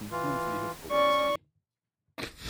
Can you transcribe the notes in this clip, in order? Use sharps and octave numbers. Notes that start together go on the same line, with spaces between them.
E3 F4
C#4 D5 C#6